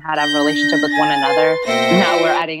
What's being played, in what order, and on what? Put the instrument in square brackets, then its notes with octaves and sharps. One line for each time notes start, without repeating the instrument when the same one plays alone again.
[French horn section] D4 [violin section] G6 [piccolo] A#6
[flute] G#5 [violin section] A6
[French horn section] B4 [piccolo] C6
[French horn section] B2 A#3 [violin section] C5 G5 A#6 [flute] E5 [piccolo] C#7
[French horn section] F4 D5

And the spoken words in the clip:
how to have a relationship with one another now we're adding